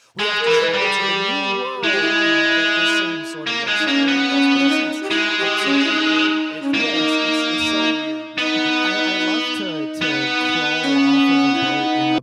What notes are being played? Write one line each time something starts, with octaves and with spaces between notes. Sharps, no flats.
G#3 G#4
A#4
E3
B4
G3
G#4
G4
G#3 E4
G4
E4
A#3
G#3
D#4
A#3 C#4
B3
C#4
C#4
D#4
G4
G#3 E4
G4
C#4
E4
D#4
C#4
A#3 D#4 E4
B3 D#4
D#4
B3
C#4
E4
D#4